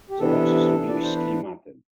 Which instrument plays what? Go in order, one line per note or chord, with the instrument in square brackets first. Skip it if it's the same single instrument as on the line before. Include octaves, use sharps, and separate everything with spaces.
[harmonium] G4
C3 E3 B3 D4 A4
E3 B3 D4 D5
C5
B4